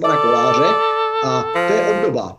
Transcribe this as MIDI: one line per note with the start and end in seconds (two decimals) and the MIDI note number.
0.05 1.76 69
0.05 1.13 74
1.55 2.10 53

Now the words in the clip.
pana Koláře, a to je obdoba.